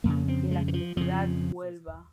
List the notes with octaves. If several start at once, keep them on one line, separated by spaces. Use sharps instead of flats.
F2 C#3 A#3
C4
G#3
D#3
F3
F2 C#3 F3